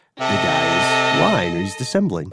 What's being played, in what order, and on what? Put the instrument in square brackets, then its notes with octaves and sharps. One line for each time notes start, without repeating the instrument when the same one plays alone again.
[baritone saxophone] C3 [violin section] A4 D#5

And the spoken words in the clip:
The guy is lying or he's dissembling.